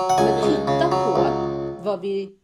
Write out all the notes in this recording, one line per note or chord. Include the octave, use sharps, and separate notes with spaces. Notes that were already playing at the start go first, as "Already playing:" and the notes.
Already playing: F#3
F#5
C#2 G#5
C#2
C#3
F#3
C#2